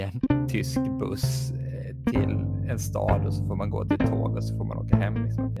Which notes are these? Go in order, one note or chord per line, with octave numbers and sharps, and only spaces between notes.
C4
D2 C3 D4
C4
D2 C3
A#3
A1 G2 D3 C4
A1 G2 D3
D4
A1 A2 C4
A1 A2 A3
A#3
C4